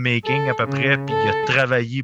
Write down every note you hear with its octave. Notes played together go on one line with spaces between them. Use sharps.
A4
C#3
A4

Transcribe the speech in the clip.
Making à peu près, puis il a travaillé